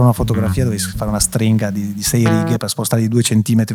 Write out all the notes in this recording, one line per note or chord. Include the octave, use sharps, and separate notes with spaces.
A2
G2
F#2
F#2
A2
G3
F#3
D3
E3